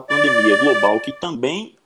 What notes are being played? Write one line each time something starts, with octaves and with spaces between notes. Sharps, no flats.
D5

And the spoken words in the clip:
pandemia global que também